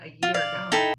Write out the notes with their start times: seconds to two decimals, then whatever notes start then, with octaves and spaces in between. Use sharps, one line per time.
0.23 F4
0.34 D5 F5
0.72 D#4 E4 A4 G5